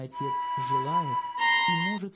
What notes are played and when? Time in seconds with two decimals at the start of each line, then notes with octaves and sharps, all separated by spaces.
0.13 B5
1.39 A#5 C6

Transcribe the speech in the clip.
Отец желает и может